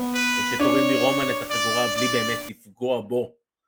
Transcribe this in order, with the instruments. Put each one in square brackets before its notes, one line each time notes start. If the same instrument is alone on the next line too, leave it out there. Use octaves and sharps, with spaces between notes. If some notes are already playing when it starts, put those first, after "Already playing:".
Already playing: [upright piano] B3
[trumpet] B4
[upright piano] D4 [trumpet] C#5
[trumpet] D5
D5